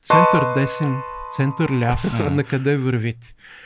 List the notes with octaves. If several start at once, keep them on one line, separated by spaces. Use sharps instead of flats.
B4 D#5 A5 C6 C#6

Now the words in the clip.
Център десен, център ляв, на къде вървите.